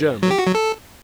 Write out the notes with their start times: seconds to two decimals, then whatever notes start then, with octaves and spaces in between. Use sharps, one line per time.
0.22 F#3
0.31 G4
0.39 F#4
0.47 F#3
0.55 A4